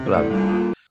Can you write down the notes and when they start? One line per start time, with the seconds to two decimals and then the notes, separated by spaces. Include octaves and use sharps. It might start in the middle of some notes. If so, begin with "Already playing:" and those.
Already playing: C3
0.12 A3 E4 A4 D5
0.31 A#2 D3 G3
0.49 A#3 F4